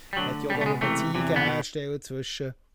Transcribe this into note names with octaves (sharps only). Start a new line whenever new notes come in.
G3
D2 D3 F#3
C#2 B2 G3
A3
G#3
C#2 C3 E3 A3
E2 C3 E3
B3
B2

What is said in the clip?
Man wollte ja Beziehungen herstellen zwischen